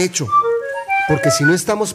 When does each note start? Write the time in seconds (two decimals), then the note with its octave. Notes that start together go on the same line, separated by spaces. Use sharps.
0.28 D6
0.43 A#4
0.61 C#5
0.74 A#5
0.88 G5
1.09 C#5
1.23 E5
1.41 F#6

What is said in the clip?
hecho. Porque si no estamos